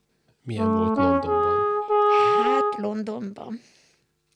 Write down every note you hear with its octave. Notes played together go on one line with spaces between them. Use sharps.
A3
C#4
G#4
G#4
G#4